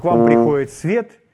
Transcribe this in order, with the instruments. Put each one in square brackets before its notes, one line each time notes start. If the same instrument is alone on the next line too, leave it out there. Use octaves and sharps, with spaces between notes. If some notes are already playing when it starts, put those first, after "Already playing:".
[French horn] A#2